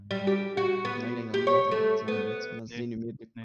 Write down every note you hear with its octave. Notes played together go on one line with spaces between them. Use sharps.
G3
G4
F#4
B3
G4
C#5
A3
B3